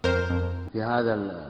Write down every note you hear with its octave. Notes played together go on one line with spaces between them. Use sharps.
F2 A#4 C5
F2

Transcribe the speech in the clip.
في هذا